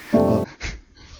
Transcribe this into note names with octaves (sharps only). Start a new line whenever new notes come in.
F2 C3 G3 A3 D4